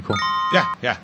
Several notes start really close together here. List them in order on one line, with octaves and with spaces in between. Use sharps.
F6 D#6 C#7 A#6 C6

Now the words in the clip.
cool. Yeah, yeah.